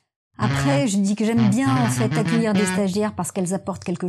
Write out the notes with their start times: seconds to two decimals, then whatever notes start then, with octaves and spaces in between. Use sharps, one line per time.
0.42 B2
0.48 C#3
1.37 B2
1.66 B2
1.74 C#3
1.82 B2
1.96 B2
2.11 D#3
2.26 E3
2.55 F#3